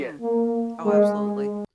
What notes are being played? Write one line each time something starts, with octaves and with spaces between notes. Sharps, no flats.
A#3
G#3